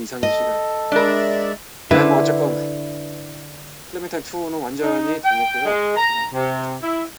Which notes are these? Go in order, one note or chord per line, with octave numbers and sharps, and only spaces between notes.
A4 D#5
G#3 D4 A#4 D5 E5
D3 E4 B4 C5 E5
D#4
G5
G#3
A#5
C3
E4